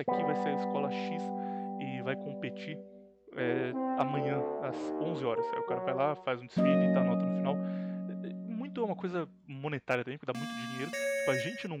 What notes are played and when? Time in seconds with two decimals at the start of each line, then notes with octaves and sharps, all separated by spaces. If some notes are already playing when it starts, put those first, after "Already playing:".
0.08 G3 B3
3.37 E2
3.73 C4
4.12 D2
4.67 D#2
5.34 A#4
5.68 F#3
6.57 F#3 A#3 C#4 D#5
10.35 A#3
10.93 C#5 A#6 C#7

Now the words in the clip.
aqui vai ser a escola X e vai competir é, amanhã às 11 horas. Aí o cara vai lá, faz um desfile e dá nota no final. É, Muito é uma coisa monetária também, porque dá muito dinheiro. Tipo, a gente não